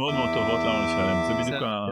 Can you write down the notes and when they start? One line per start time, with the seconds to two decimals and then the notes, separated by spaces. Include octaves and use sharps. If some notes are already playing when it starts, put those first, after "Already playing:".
0.07 E2 E5 D6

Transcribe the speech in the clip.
מאוד מאוד טובות למה לשלם זה בדיוק ה...